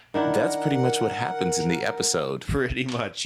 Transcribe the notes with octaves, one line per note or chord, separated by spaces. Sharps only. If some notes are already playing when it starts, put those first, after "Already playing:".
D#3 D4 E4 A#4 F#5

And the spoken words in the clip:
that's pretty much what happens in the episode. Pretty much.